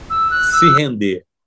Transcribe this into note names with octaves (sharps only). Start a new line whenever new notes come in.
E6
F#6
E6